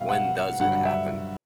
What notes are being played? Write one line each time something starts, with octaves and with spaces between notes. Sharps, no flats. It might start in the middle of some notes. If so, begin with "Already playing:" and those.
Already playing: B2 G3 E5 F5
F#5
F#5
G2 D3 F#3 F#5
E5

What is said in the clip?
When does it happen